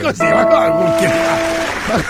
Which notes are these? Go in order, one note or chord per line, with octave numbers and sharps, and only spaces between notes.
A2 E5